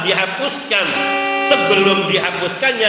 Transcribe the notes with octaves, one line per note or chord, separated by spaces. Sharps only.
C#4 G4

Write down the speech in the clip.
dihapuskan sebelum dihapuskannya